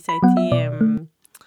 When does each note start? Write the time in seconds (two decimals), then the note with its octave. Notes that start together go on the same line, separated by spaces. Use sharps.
0.09 B5
0.23 F#3 B3 F#5
0.37 E5
0.52 B2 D5
0.81 A3